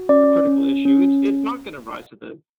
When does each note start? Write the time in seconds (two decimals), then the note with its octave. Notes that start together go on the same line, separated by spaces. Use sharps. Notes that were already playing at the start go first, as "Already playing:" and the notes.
Already playing: F#4
0.09 C#4 D5
0.47 C#4
0.85 C#4